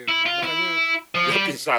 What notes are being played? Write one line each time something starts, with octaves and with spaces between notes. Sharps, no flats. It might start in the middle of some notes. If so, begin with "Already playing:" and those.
E4
F4
E4
F3
G3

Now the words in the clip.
ya. Makanya Ya bisa